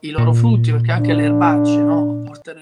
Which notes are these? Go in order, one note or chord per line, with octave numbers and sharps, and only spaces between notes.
A#2
D4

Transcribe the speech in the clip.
i loro frutti, perché anche le erbacce no, portano